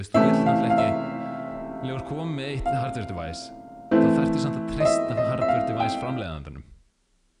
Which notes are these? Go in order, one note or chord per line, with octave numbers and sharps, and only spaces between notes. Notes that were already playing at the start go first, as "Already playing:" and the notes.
C3 E3 A3 C#4 E4 E5
F5
F5
E5
F5
E3 A3 C4 E4
D#5
E5
D#5
E5
F5
G5